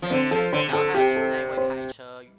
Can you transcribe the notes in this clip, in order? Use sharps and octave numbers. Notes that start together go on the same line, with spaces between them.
F3
D3 C4
F3 A4
D3 C5
C3
D3 A4
C3 G4
A4
C5